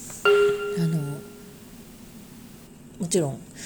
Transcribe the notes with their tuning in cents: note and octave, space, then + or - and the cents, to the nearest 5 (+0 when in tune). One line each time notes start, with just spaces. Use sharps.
G#4 -25